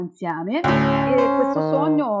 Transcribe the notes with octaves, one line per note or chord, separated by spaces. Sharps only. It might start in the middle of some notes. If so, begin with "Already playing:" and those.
D2 A2 C#4
C5
D#3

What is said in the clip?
insieme e questo sogno